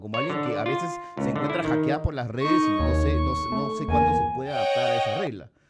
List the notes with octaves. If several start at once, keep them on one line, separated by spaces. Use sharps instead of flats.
C#5
D3
D5
F4
C#2
D3
E4
D#3
D#4 C#6
D#2 C#5
C#6
A3
E2 A#3 G#5
C#5 D#5 F#5 G5